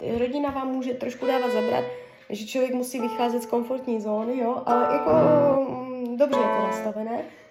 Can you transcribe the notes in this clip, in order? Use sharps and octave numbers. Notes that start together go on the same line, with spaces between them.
B4
A4
B3 A4 D5
B2 E3
F2 A3 C#5 B5